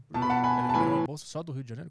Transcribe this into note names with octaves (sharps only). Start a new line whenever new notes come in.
B2 A5
B5
F#5 A5
G#5 B5
A5
A2 E3 G#5 B5